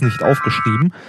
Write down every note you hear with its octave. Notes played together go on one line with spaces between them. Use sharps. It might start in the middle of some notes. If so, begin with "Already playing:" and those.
E6 F6 G#6 A#6 D7 D#7
D6 G6 G#6 A#6 B6
C6 E6 B6 C#7 F7